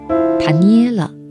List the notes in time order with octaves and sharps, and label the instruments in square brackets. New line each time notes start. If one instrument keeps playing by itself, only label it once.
[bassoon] F3 [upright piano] E4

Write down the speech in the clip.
她捏了，